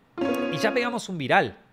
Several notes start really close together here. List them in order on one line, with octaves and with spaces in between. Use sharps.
F4 C#4 C#5 B3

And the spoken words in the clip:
y ya pegamos un viral.